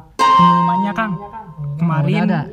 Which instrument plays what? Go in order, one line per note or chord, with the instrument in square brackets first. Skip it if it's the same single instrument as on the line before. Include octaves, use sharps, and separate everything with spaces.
[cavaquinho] C5 A#5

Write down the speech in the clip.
pengumumannya Kang. Kemarin ada.